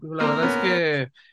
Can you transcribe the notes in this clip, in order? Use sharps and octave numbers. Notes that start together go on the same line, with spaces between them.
A#3 C4 A#4
B3 C#4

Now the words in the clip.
La verdad es que